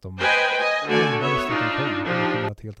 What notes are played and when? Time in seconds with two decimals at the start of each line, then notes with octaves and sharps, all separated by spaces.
0.20 B4 C5 D#5 G5 G#5
0.58 D#5 G#5
0.87 D3 A3 F#4 A4 D5 G#5
1.20 B3 C#5 E5
1.48 D4 D#4 F4
2.06 F3 D4 D#4 G4